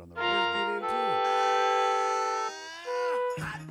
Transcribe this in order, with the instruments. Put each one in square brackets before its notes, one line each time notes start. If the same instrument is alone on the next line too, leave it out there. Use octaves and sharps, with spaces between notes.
[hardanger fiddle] F4 A#5 [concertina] A#4
[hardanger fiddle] G4 B4 [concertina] A4
[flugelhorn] B4